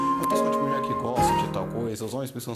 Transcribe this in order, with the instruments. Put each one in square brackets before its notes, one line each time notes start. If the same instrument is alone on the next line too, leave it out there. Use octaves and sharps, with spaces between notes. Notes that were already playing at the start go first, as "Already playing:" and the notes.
Already playing: [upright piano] C#3 F3 C4 A#4 [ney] C6
[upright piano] A#3 C#4 G#4 D#5
[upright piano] F2 D#3 G3 C4 F4 [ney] G#5
[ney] A#5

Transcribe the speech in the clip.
não tem só um tipo de mulher que gosta de tal coisa, os homens precisam